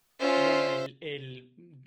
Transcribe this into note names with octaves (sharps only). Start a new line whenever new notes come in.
C#4 F4 C5 E5